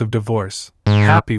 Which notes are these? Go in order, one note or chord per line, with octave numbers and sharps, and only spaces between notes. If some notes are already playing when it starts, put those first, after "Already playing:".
G#2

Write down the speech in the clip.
of divorce, happy